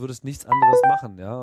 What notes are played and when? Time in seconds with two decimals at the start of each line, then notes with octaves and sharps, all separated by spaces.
0.52 B5
0.62 A5
0.73 B4
0.83 G5